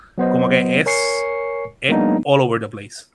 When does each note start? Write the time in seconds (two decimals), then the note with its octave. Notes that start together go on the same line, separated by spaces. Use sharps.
0.18 F#3 B3 C5 D#5
0.86 A#4 C#5 G#5 C#6 C7 C#7
1.89 F#3 G#3 A#3 B3 D4 D#4